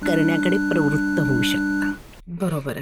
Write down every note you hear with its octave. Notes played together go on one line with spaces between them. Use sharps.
G3 D4 F#6